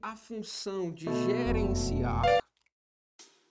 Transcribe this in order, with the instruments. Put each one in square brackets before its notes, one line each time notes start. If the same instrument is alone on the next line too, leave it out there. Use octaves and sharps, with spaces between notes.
[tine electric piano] B2 A3
[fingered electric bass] E1 F2
[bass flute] B4 [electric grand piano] D5 F5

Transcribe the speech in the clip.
a função de gerenciar.